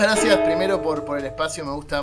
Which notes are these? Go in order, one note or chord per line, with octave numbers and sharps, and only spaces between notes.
D#4 E4 G#4 A4 E5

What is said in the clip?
gracias primero por, por el espacio. Me gusta